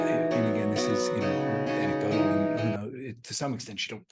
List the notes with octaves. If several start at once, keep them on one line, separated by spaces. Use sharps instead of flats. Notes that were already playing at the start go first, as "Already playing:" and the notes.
Already playing: E3 G#3 D#4 F#4
F#3 B3 F#4
F#3 B3 F#4
C#3 G#3 D#4 F#4
C#3 G#3 D#4 F#4
E3 G#3 D#4
E3 G#3 D#4